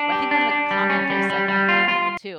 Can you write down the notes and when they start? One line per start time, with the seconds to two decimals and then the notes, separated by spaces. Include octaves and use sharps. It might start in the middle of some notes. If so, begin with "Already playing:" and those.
Already playing: D4
0.12 G4
0.31 D4
0.51 D4
0.71 G3
0.90 C#4
1.10 G3
1.30 G3
1.48 G3
1.69 F4
1.88 F4